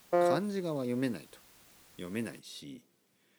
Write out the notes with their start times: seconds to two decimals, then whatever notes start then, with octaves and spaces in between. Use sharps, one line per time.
0.12 F3